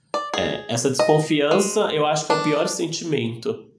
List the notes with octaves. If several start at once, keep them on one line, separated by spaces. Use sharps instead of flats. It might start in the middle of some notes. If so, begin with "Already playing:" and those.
D5
G#4
D#5
G#3
D4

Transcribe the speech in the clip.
é, essa desconfiança, eu acho que é o pior sentimento.